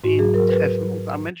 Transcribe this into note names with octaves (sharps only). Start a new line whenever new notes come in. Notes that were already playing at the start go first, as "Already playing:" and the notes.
G#2 F#4
F#3 G#4
F#3 A#4
B4